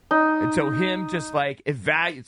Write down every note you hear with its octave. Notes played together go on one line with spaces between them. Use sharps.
D#4